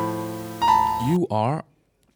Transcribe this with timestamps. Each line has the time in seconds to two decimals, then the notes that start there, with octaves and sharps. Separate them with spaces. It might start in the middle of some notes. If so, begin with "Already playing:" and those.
Already playing: A2 F3 B5
0.62 A#5
0.68 A5 B5